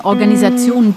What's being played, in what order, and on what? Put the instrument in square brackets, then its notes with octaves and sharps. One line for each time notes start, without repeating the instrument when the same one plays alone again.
[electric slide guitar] B3